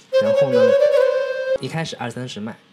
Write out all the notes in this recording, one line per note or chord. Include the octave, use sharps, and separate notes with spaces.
C5
C#5
C#5
B4
C5
C#5
D5
C#5
B4
C5